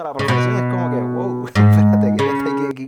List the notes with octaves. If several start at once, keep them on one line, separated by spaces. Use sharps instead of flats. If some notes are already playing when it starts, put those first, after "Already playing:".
C#3
B2
G#2
C#3